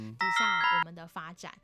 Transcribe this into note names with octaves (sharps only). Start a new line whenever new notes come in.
A#5 E6 A#6 B6
E6 F6 C7 G7
B5 G#6